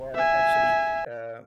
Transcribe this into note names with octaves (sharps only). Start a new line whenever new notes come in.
E5 G#5